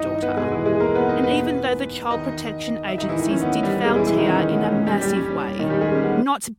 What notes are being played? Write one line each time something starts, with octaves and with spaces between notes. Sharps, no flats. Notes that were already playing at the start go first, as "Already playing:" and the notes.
Already playing: G2 D#3 D#4 E4 D#5
B3 B4
E2 B2 G#3 G#4
E3 E4
G#3 G#4
A#3 A#4
B3 B4
D#4 D#5
E2 B2 B3 B4
E2 D#3 D#4 D#5
E5
G#2 D#3 D#4 D#5
E3 E4
D#3 D#4
C#4
B3
G3 G4
E2 B2 G#3 G#4
E3 E4
E3 E4
D#3 D#4
C#4
B3
D#4
A#2 C#4
G3 G4
G3 G4
C#4
A#2 D#3 D#4
G3 G4
G#3 G#4
C#4
B3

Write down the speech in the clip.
daughter. And even though the child protection agencies did fail Tia in a massive way, not